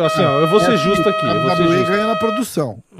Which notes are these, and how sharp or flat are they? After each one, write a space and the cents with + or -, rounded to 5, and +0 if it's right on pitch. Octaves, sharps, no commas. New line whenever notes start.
D#5 +30